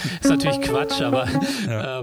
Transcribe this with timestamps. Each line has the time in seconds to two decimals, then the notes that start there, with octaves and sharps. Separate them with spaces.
0.25 C#4
0.46 C#4
0.69 A4
0.91 C#4
1.12 C4
1.35 C#4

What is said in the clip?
ist natürlich Quatsch, aber ja.